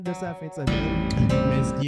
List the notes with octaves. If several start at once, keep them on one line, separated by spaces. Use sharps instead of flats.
F#3
A1 F2 A2 G3
G3 C4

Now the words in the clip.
de sa fin de semaine. Mais est-ce qu'il